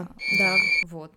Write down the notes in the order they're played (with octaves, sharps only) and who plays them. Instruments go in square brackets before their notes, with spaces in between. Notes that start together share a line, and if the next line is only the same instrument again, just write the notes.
[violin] C#7 D7